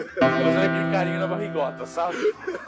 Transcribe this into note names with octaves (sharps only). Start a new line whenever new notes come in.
C3 E3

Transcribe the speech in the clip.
fazendo aquele carinho na barrigota, sabe?